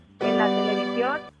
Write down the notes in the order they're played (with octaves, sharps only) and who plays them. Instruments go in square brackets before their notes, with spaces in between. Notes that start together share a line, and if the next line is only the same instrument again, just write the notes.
[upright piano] G3 B3 [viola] D5